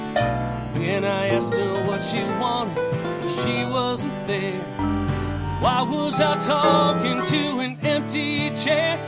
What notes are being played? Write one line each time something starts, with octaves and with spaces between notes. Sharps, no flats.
B1 B2 D5 D#5 F5 A6
A#2
A#4
D#4
G5
G3
A4
B4
F4
F4
B2
F#5
G1 F#2 G#3 D4 G4
A#5
G#4 G5 E6
F2 G#2 E4 C#5 D#5 G#5
F#4 C6 C#6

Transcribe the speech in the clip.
When I asked her what she wanted, she wasn't there. Why was I talking to an empty chair?